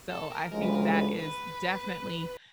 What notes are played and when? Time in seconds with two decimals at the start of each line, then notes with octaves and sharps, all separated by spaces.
0.10 A4
0.31 A#4
0.52 D2 C#3 F3 G#3 A#4
0.63 B4
0.75 A#4
0.94 B4
1.19 B4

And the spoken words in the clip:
So I think that is definitely